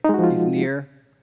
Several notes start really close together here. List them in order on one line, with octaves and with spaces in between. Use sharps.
D#4 G#3 F#4 F3 F4